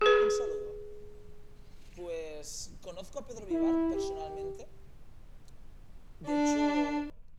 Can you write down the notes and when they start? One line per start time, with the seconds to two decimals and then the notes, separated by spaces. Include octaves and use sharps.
0.01 G#4 B4
3.50 E4
3.94 G4
6.27 D4